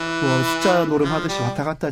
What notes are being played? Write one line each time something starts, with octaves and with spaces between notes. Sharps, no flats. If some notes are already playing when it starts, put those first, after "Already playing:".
Already playing: E3
F3
G3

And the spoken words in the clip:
뭐 숫자 노름하듯이 왔다 갔다